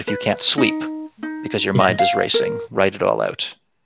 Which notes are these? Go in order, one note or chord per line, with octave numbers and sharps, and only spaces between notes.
B4
D#4
D#4
D#5
F5
A#4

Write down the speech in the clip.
if you can't sleep because your mm-hmm. mind is racing, write it all out.